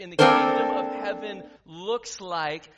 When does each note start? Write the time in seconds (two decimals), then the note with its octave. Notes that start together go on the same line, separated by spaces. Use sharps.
0.19 A#3 C4 D4 A4 A#4 C5